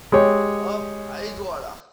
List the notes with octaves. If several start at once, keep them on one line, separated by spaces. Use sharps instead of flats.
G#3 G4 C#5